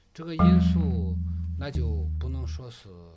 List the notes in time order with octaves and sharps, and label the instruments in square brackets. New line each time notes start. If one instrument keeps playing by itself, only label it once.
[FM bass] E2 [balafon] F3 G3
[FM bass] D#2